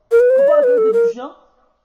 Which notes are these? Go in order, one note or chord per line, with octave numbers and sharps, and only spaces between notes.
A#4
B4
C5
C#5
D5
B4
A4
A#4